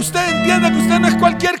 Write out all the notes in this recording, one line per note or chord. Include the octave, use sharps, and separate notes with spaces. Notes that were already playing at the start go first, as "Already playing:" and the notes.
Already playing: D#3
A2 F#3 A3 E5
F#5